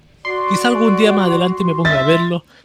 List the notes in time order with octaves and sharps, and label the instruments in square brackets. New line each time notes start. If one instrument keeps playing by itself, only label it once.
[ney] F#4 [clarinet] D5 [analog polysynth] C6
[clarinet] E5 [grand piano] A6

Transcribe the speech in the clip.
quizás algún día más adelante me ponga a verlo,